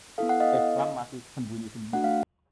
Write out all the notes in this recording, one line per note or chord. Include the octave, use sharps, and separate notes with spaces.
B3 E4 A4 F5
F#5
D#5 F5
A3 D4 F#4 F#5
F5